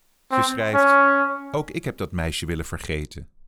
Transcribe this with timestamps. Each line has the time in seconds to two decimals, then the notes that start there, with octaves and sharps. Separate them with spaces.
0.31 C4
0.74 C#4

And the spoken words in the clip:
Ze schrijft: Ook ik heb dat meisje willen vergeten,